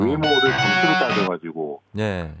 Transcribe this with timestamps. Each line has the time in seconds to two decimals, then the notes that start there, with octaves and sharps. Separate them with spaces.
0.24 F#5
0.46 C2
0.58 C#5 F#5
1.10 F#3 D#5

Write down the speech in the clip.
외모를 점수로 따져가지고 예.